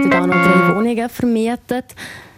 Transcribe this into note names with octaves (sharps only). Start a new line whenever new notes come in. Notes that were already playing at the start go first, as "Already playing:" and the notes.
Already playing: C#4
C5 E5
F3 C#5 F5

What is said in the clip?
dort auch noch drei Wohnungen vermietet.